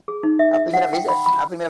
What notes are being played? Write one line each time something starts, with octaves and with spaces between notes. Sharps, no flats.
G#4
D#4
E5
E5
F#5
G5
B5
B5